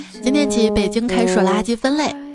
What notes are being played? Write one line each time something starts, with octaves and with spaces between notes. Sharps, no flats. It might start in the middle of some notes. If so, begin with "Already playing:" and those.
G#3
F#3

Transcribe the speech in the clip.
今天起北京开始垃圾分类，